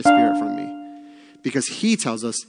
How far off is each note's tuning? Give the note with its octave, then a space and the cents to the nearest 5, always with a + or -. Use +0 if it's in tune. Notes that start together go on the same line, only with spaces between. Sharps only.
D4 -5 F5 +0